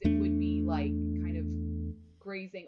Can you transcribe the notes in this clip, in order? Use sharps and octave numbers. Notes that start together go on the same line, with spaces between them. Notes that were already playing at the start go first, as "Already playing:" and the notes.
E2 A3 D4